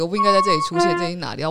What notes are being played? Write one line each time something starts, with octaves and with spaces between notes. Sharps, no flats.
C#6
F4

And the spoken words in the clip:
我不应该在这里出现，这里哪里啊？